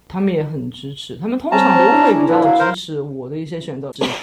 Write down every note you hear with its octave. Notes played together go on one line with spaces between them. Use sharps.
G3 C4 C#4 A5 A#5
C5
D4 E4
A#2 D3 B4
F#3 F5
A#4 C5